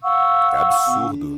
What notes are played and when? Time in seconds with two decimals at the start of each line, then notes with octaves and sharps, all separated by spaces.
0.03 F5 F#5 C#6 E6